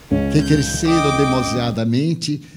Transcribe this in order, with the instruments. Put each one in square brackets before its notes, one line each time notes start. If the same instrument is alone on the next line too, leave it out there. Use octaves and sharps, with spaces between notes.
[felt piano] C#2 [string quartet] C#4
[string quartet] G6
D#5 G5 D6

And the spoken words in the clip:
que cresceram demasiadamente